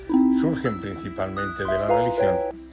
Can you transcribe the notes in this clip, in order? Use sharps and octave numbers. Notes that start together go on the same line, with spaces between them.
C4 D#4 E4
E6
D#6 F#6
E5 C6
F4 B4 F5 G#5 A#5
B4 C#5 G5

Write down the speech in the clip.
surgen principalmente de la religión